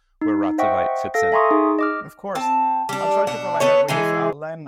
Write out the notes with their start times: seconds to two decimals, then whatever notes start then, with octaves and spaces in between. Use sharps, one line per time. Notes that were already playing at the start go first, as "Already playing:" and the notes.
0.21 D#4
0.58 C5 D#5 E5 F#5 G5 C#6
1.14 A4 F5 A#6
1.32 E5 G#5 A#5 C6 C#6 D#6
1.51 D#4 G#4
1.79 D#5 D6 F6
2.35 C4 A5
2.89 G3 D4
3.27 B2 D4 F#5
3.60 B3 A4 C#5
3.88 E3 G#3 D#4 G#4